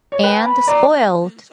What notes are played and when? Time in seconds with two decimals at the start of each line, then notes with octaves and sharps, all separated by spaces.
0.12 C#5
0.23 B4 G5
0.45 B5
0.68 D5 A#5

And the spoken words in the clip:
and spoiled.